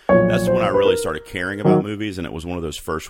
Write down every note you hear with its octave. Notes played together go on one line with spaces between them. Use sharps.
B1 A#2 F3 C#5
C5
B4
A#4
D#3 F#3